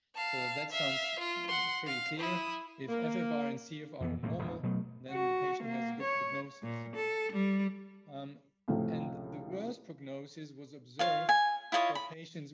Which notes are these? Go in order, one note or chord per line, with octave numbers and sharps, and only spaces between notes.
F5 A5
E5 F5
F4
F#5 C6
F5
E4 D#6
A#3
F2 E3 B3
E1 A2 A3 A#3
E1 A#1 E2 E3
B2 F#3 A3
F#4
A#3
C#5
A#2
A4
G3
C#2 A2 C3 F3 A3
F4 C#5 F5
G#5
E4 F4 C#5 D#5
B5